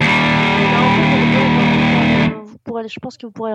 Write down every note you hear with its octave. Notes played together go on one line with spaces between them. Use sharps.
D#2 G3